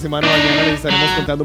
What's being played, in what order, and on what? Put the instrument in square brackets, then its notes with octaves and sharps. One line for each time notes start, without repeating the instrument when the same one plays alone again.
[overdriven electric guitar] D4 D#4
F#3